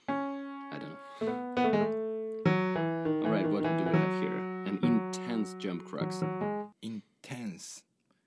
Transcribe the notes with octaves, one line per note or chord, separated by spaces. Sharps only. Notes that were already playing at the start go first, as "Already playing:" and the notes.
C#4
A3
B3
B3
A3
G#3
A3
F#3
E3
D#3
E3
D#3
D#3
E3
E3
F#3
F#3
F#3
F#3
G#3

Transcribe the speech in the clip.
I don't know. All right, what do we have here? An intense jump crux. intense